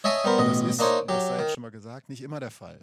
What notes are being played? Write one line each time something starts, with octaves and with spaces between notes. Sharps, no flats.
C#5 D#5 E5 G#5 A5 D#6
G3 B3 A#4 C5
A1 B2 D#5
A#3 D4 D#4 C5 C#5
F#3 G4
D#3